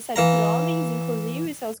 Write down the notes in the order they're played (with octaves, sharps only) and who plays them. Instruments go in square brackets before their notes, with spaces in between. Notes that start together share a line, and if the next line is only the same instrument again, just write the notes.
[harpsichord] E3 F5 A#5